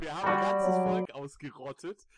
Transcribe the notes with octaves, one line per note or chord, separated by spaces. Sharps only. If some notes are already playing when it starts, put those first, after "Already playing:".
G3 F#4 D5 B5
F#3